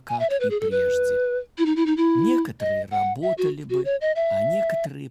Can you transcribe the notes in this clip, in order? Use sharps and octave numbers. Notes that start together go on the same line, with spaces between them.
G#5
E5
C#5
B4
G#4
A4
B4
E4
D#4
E4
D#4
E4
D#5
F#5
E5
F#4
F#4
C#5
D#5
E5